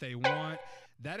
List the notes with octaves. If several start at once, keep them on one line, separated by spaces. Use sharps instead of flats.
B4 C5 F#5 G5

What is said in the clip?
they want. That